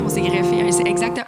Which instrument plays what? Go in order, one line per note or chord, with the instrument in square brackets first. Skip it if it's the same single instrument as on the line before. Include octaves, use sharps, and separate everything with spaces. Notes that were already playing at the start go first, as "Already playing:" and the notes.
Already playing: [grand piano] E2 D3 G3 A#3 F4 [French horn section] F3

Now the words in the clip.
On s'est greffé. C'est exactement.